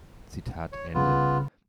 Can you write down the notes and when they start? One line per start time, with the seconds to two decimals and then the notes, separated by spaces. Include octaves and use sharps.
0.72 C#5
0.95 C2 C#3 B3 F4